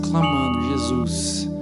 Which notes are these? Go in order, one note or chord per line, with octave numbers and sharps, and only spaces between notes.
G#5 C#6 D#6 C#7 F7 F#7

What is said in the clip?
clamando: Jesus,